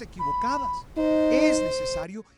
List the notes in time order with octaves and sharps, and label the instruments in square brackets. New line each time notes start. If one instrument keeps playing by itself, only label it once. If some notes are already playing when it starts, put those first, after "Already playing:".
[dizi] B5
[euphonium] D#4 [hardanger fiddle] C5 [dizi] D#5